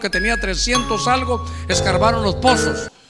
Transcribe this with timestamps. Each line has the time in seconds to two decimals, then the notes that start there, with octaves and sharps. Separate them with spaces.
0.13 F#1 G#6
0.75 C#3 C#4 C#6
1.12 E2
1.72 G1 C5
2.47 D#3 A3 F#6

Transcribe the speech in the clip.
que tenía 300 algo, escarbaron los pozos.